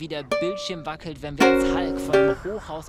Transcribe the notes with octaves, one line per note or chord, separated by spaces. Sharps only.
D5
C#4 F#4 A#4 C5
C#4 G4 D5